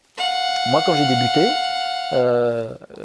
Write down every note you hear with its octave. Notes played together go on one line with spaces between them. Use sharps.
F5 F#5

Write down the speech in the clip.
Moi, quand j'ai débuté, euh,